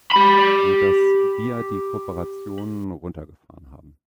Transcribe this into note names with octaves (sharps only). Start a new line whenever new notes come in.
G4 B5